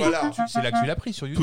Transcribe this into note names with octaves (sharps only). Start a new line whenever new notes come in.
E4
D4
A#3
A#3
A#3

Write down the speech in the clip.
Voilà. tu- c'est là que tu l'as pris sur YouTube.